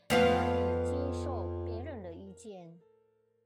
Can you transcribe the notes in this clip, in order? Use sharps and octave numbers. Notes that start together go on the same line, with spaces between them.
F2 B3 F4